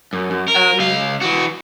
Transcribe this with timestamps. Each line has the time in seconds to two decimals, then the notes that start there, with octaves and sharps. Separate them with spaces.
0.13 F#2
0.31 F#2
0.48 A#4
0.79 C#2 F5
1.21 E3 F#4